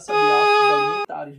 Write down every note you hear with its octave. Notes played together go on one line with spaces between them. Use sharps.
G#4 D#6